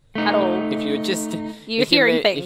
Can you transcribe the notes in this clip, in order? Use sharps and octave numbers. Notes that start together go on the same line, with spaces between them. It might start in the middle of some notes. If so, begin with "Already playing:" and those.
A3 D#4